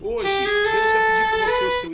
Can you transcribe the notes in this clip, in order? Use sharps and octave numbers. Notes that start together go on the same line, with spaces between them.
G4
G#4
A4
B4